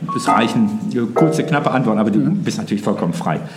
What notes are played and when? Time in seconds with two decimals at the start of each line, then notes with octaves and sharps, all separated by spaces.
0.09 C#6
0.27 C#4 F5 F#5 A5 A#5 D#6
1.16 G4 A#4 B4 D5 E5 F#5